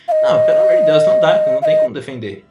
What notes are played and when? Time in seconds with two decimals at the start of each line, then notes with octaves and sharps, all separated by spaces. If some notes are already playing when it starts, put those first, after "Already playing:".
0.08 F5
0.12 D#5
1.62 F5
1.65 D#5